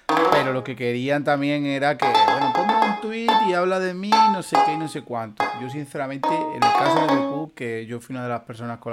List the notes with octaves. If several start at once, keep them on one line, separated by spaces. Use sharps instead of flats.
D#3
E3
F#3
G#3
G#4
A4
G#4
A4
G#4
A4
G#4
A4
A4
G#4
G#4
D#4
G#4
F#4
E4
D#4
C#4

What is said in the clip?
pero lo que querían también era que, bueno, ponme un tweet y habla de mí, no sé qué y no sé cuánto. Yo sinceramente, en el caso de BQ, que yo fui una de las personas con